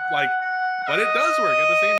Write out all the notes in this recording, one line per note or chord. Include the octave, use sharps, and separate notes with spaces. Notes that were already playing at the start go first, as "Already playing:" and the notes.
Already playing: F#5
F#5
F#5
D#5